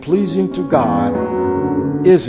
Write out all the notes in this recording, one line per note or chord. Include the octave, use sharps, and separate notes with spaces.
C#4
C#4
C#4
E2
B3
F#3
F#2
D3
D3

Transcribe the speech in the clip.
pleasing to God is